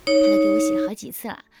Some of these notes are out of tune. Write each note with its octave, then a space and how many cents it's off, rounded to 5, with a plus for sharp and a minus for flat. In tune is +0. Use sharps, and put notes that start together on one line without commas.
D#4 +15 C#5 +0